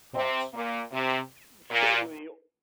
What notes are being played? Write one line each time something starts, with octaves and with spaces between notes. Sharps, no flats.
C3 C4
A#2 A#3
C3
A#2